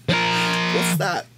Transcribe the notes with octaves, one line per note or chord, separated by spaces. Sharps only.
F3 A#4